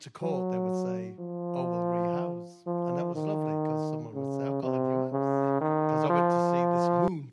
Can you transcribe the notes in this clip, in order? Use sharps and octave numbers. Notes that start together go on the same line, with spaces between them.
F#3
F3
F3
D#3
C#3
C3
C#3
D#3
F3